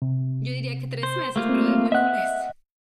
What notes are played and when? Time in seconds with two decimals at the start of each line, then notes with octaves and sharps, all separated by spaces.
0.02 C3
1.03 C5
1.36 A3 A#3 F4
1.49 C4
1.92 D#5 E5 F#5 F#6